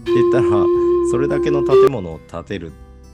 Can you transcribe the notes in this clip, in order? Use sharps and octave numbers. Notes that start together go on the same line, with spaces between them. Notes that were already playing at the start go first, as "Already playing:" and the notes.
F4
G4